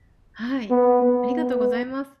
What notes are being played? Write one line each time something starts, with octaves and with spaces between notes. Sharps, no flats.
B3
B3
B3